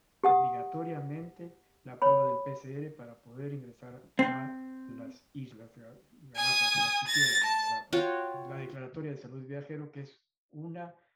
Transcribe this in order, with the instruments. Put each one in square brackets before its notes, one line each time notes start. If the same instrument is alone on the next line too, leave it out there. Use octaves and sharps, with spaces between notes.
[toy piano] G4 F#5 D#6
C#5 B5
[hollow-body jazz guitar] C4
[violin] G#5 D#6
A6 A#6
A5
[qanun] F4 F#4 C#5 G5